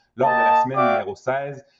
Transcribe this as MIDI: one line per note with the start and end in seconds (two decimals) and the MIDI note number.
0.24 0.62 58
0.24 0.62 75
0.24 0.62 79
0.24 0.62 81
0.76 0.97 66
0.76 0.97 74
0.76 0.97 76
0.76 0.97 77
0.76 0.97 79
0.76 0.97 86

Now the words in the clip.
lors de la semaine numéro 16